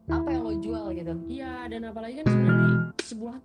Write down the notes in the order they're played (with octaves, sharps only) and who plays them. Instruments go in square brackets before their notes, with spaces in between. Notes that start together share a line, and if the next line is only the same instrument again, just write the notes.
[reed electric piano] D#2 E4
[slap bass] B2 G#3
[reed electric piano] E3 F6